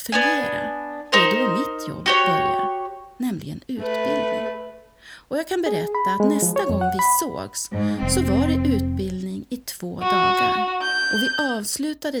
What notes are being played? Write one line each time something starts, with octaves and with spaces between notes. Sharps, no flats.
B3 D4 G#5
D#4 A#4 C5
F#4 G4 C#5
A3 B4
G#4
B5
G#3
F3
C#5
F2
F#5
B5
G#2
F1 C4
F#4
G6